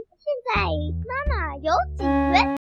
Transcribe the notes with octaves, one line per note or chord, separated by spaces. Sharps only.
E2
D2
C#4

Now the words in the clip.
现在妈妈有几元？